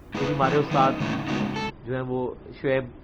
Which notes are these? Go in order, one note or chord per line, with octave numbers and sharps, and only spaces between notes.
A3 E4 G#4 B4
E3 A3 C#4 E4 A4
D#3 G#3 B3 D#4
C#3 E3 A3 C#4
C#3 G#3 B3 D#4 F#4
A4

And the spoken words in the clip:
کہ جی ہمارے استاد جو ہیں وہ شعیب